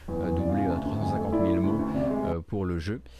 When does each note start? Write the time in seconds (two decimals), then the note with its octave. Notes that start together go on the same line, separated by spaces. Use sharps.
0.08 E2
0.23 E2
0.39 C3 D5
0.49 F5
0.54 C3
0.60 G#5
0.70 D2 A5
0.85 D2
1.01 F2 G#5
1.16 A3
1.32 E4 D5
1.48 E4
1.64 D2
1.79 D2
1.94 C3 D5
2.11 G#3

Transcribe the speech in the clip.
doubler 350 000 mots pour le jeu,